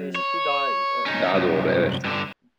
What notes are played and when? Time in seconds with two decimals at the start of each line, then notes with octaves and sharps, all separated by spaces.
0.15 C#5
1.06 C#4 D#4
1.34 C2 F#2
2.04 G2 D3